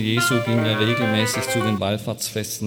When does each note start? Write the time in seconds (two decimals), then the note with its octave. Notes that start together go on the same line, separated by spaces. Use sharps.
0.17 F4
0.31 D5
0.46 G3
0.57 D#3
0.72 C#3
0.88 D5
1.01 C4
1.19 B3
1.33 C3
1.47 C4
1.60 F#4